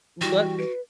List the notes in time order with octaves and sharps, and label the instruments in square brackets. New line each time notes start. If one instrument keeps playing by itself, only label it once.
[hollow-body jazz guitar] E3 G3 [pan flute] F#4 [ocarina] G5
[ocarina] B4